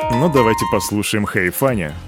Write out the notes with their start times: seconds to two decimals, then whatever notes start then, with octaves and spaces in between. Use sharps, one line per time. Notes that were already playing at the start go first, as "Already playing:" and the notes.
Already playing: D#4 A#4
0.12 A5 B5
0.36 A#5 C6
0.60 A#5 C6